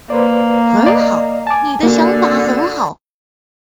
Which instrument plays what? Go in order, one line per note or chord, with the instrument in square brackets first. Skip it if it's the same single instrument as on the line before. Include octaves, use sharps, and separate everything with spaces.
[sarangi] A#3 [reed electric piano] B4 C5 D5
[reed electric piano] D5 D#5
[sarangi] G#5 [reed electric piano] A5 D6
[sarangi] D3 [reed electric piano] A#3 F#4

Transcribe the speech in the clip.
很好，你的想法很好。